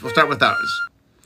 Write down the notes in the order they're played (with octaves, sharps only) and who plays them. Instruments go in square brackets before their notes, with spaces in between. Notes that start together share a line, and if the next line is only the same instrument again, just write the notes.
[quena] A#4
F6